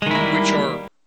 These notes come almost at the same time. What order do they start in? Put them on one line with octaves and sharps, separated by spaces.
G#3 D#3 E4 A#3 G3